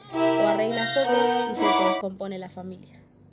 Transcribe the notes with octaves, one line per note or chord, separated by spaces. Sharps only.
E4 G4 A#4 E5
F5 G6 A#6
B3 A#4 F#5 G6
D#4 E4 C#5 F#5 B5 D6